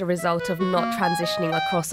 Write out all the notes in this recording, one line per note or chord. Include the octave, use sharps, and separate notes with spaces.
E5
B4
F#4
A#3
G#5
D#5
G5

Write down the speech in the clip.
a result of not transitioning across